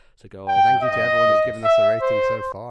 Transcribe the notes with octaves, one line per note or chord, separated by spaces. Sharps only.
G5
D#5
E5
C5